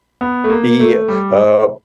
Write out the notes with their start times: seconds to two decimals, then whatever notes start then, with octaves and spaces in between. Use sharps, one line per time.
0.21 B3
0.44 A3
0.50 A#3
0.80 A3
1.08 G3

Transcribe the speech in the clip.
И э,